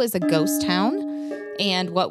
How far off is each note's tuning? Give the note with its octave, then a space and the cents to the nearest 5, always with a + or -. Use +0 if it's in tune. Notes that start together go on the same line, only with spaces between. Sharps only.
D4 +0 D#5 +0
G#4 +0 D5 +0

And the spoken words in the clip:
is a ghost town. And what